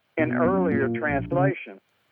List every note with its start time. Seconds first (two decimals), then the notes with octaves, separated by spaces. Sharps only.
0.19 B2
0.45 F#2
0.71 A#2
1.09 A#1
1.32 C#3